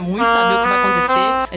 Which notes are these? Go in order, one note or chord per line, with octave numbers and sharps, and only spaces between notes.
A#3
B3
C4